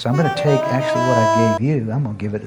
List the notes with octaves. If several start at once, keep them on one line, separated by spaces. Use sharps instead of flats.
F#4
G4
D4
D#4
E4
D#4
E4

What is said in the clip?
So I'm going to take actually what I gave you, I'm going to give it